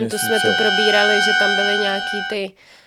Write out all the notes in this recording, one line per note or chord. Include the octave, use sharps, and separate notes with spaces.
F#5 G5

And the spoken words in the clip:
Před Tu jsme tu probírali, že tam byly nějaký ty